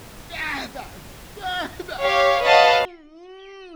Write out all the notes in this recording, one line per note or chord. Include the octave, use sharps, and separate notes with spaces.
G4 C#5 F5
B4 C#5 D#5 F5 F#5 A5